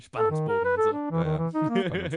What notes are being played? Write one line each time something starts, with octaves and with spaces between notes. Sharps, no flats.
A4
D#3
A#4
B4
A4
D4
E3
D#3
E3
D#4
A#3